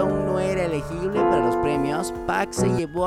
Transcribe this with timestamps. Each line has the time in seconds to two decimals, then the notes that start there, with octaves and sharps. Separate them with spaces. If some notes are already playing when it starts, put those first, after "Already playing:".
Already playing: D2 D3 G#3 D4
1.15 F3 B3 F4 A4
2.57 B2 F#3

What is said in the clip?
aún no era elegible para los premios, Pac se llevó